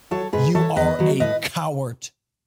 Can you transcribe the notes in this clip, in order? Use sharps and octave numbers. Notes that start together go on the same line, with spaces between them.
F#3 A4 C#5
G#2 G#4 B4
E3 A4 C#5
E2 B4 D#5
D#3 F#3
A2 B4 D#5